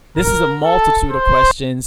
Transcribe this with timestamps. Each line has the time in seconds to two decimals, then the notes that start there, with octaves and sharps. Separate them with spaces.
0.17 A#4
0.64 A4
1.11 C5